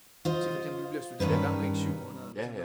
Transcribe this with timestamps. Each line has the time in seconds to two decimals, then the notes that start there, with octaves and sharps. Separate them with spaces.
0.25 F4 C5 D#5
1.20 G2 D#3 C#4 B4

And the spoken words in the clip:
til for eksempel, vi bliver studenter, Ja. der er omkring syv måneder. Eller Ja, sådan ja.